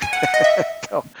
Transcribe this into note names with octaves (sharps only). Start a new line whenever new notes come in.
G#5
F#5
F#5
D#5
E5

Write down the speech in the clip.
então,